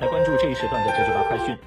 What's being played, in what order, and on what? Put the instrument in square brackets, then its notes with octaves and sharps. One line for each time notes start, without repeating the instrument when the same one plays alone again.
[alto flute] C5 [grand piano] A#5
[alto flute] C5
[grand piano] A5
A5
G5
[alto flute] A#4
A4
G4
F4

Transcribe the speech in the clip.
来关注这一时段的九九八快讯。